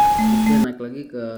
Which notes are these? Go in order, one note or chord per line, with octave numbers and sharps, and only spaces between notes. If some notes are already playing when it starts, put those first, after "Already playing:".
Already playing: G#5
A3
A3